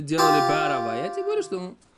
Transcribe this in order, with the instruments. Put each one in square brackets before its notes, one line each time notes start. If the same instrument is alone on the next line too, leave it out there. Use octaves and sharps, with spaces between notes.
[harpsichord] F4 G4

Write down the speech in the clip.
делали Барава. Я тебе говорю, что